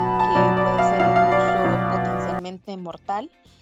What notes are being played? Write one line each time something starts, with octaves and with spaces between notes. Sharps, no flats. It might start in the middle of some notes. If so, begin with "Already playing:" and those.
Already playing: B2 F#3 A5 B5
A5
B2 F#3 D5
D5
F5
B2 F5
F#3
F5
D5
F5
B2 F#3